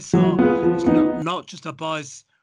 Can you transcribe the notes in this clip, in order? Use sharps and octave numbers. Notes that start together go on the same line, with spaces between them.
F#3
B3 F4 G#4 B4
F3
B3 D#4